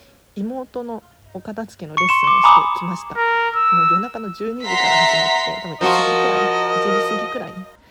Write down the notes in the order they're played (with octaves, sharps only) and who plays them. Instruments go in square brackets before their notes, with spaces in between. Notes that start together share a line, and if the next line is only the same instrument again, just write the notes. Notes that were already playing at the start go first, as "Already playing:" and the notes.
[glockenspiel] C#6 C#7
C6 E7
C6 D6
G#5 A#5 B5 D6 D#6
[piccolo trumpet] A#4
E6
[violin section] E5 F#5 A#5 C6 B6
[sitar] F3 F4 F#4 [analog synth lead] A#4 [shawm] D#5